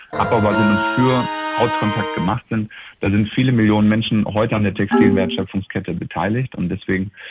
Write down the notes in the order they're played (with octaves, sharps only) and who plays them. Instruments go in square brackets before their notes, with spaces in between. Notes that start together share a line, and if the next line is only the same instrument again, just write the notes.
[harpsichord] D2 G2 [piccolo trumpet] F5
[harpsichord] A2 [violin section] G#5 A#5 F#6 [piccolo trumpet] F6
[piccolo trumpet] D#4 [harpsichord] G#4
[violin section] A#4 C6
[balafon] A#3 B3 G4